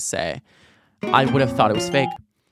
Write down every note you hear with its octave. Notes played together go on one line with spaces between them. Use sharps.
G#3 A#3 F#4
F2 A#2 A#4 G5
C#5
F3 F4 F7
G5 G#5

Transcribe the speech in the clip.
say. I would have thought it was fake.